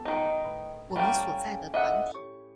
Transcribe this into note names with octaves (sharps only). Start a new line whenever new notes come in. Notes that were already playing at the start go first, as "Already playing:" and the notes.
D#3 D#4
G3 A#3 C#4 G5
D#5 E5 F#5